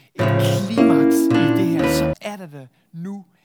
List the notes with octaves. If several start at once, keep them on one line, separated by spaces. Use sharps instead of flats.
A2 C#3 F3
A#3 C#4 E4
A#2 D4
D#2 B4